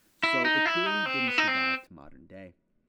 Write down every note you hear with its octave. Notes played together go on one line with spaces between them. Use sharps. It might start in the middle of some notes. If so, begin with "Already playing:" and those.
E4
D#4
E4
D#4
C4
B3
D#4
C4